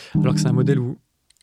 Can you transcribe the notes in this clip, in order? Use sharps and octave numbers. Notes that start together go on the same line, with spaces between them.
D#3 G3 D4